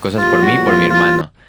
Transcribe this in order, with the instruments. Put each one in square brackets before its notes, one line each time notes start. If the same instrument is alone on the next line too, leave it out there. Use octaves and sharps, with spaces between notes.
[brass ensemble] A#1 A2 E3 G3 [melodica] F4
[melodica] F#4
F4
F4